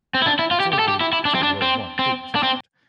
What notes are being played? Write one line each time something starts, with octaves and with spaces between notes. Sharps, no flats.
C4
E4
D4
E4
F4
G4
G4
A4
G4
E4
E4
D4
C4
D4
C4
C4
D4
C4